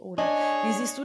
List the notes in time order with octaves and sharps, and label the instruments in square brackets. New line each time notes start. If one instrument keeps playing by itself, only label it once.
[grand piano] D4 [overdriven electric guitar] G#4 [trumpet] C#5 [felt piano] D#5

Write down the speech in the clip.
ohne. Wie siehst du